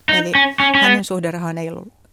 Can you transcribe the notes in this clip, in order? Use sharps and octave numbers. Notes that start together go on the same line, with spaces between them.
D#4
C#4
C#4
C#4
B3